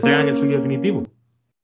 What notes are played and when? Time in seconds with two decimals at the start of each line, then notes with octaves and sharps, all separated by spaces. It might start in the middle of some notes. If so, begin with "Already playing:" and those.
0.03 A#3 C#4